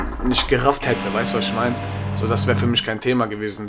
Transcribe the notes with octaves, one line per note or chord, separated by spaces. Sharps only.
G2 C#3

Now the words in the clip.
nicht gerafft hätte. Weißt du, was ich meine? So, das wäre für mich kein Thema gewesen.